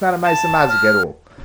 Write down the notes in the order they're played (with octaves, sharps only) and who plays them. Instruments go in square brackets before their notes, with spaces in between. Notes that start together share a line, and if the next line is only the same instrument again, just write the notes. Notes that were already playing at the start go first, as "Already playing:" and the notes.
[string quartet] A5
[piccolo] F6